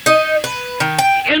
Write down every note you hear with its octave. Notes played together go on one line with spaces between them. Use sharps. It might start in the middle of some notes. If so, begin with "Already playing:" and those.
D#4 D#5
B4
D#3
G5